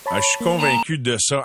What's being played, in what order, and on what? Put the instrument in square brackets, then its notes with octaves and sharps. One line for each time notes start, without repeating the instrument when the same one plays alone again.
[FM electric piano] C#5 A5 B5
A#3
[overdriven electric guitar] G#5 A#5